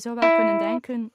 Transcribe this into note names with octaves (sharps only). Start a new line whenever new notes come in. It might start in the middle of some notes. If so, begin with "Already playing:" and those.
E4